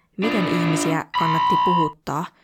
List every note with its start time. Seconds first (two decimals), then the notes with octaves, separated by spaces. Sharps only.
0.23 D4 F4
1.15 B5 C6